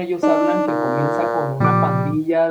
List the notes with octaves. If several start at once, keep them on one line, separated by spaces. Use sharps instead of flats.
D4 D#4
A#2
A#2 F3 G3 D6